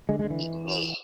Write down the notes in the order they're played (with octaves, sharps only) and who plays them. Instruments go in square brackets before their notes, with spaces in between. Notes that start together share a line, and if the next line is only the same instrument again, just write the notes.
[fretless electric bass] D3 G#3
G#3
D3
E3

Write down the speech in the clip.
Nej,